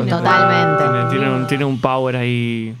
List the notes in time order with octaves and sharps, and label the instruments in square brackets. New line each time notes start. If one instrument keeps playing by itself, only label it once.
[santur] G3 F#4 D6 [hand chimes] G5 E6 F#6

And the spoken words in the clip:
este Totalmente. tema. Tiene, tiene un, tiene un power ahí.